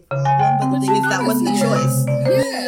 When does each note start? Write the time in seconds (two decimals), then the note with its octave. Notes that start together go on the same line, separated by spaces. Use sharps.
0.11 C#3
0.25 G#5
0.39 G5
0.62 C4
0.88 A5
1.03 F#6
1.21 B3
1.47 G#3
1.61 C#3
1.76 C3
2.07 D5
2.25 C5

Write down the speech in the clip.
problem. But the But thing is, that wasn't a choice. Yeah.